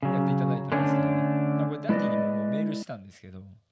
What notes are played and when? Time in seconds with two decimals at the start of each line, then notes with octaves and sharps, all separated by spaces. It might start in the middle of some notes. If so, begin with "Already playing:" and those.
0.03 C#3 F#3
0.72 D3 A3 C#4 D4 C#5
1.89 G#3 E4 B4 D5 D#5